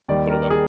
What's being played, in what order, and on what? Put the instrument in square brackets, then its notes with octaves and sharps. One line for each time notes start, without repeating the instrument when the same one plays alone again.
[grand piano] D#2 D#3 G3 D5
A#4
G#4